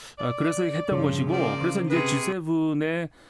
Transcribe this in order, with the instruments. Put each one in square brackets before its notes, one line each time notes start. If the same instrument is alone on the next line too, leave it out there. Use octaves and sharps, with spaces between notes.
[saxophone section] D5
[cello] G2 F3 [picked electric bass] C#3
[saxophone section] F3 [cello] A#3 D5
[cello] C3 G#4 [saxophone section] B4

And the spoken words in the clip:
어, 그래서 했던 것이고 그래서 이제 G7에